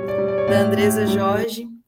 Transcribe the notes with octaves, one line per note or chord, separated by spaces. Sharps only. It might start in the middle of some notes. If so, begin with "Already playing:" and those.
Already playing: B2 G3 C#5
D5
G3
D5
C#5
A2 D5
A2
G3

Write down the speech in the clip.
da Andresa Jorge,